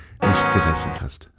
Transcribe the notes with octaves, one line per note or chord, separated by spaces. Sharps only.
G#2 D#3 F#3 B3 C#4 D#4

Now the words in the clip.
nicht gerechnet hast?